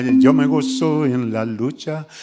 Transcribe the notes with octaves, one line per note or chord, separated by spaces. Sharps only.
C4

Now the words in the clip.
Yo me gozo en la lucha,